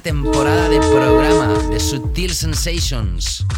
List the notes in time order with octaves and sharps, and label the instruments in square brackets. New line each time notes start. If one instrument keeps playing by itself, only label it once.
[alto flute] D#4 [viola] A4